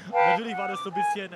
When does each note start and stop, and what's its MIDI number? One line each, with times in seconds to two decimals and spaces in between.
0.12 0.33 71
0.12 0.33 77
0.12 0.33 79
0.12 0.33 81
0.45 0.70 78
0.71 0.85 86
0.93 1.12 80